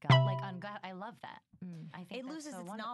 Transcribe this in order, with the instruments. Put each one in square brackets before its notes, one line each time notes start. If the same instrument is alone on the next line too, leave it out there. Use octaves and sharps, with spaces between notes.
[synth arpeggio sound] C3 E5 B5